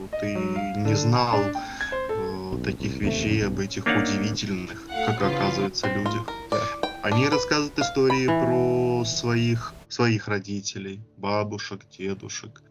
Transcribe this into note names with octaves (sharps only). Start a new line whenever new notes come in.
D#5
F#3
F5
D3
G#5
D4
G5
G#6
C5
A4
B1
C2
E1 D#2 C3 A3
F2 G#2 C#3
B1 G2
A#3 D4 D#4 C#5 F5 F#5
A3 F5 F#5
C#3 E3 F3 B3 F4
C4
F4
A#4
D5
G5
D4
B4
F5
B5
E3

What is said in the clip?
ты не знал э, таких вещей об этих удивительных, как оказывается, людях. Да. Они рассказывают истории про своих, своих родителей, бабушек, дедушек.